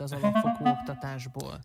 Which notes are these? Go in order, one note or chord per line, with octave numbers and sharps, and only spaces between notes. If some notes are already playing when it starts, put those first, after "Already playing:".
G#3
A3
A#3
B3